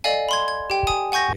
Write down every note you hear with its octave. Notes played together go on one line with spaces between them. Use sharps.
A4 D5 D#5 F5 G#5
B5 C6 G#6
G#6
G4 G5
G#5 D#6
F#5 G#5 C#6 G6 A#6